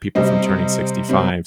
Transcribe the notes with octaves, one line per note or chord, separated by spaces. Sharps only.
C3 G3 C4 D#5
C3 G3 C4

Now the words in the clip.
people from turning 65.